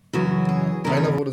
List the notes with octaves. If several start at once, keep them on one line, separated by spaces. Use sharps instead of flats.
F#2 C#3 E3 F#4
G#4
E2 C#3 E3 A#4
G#4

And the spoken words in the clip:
einer wurde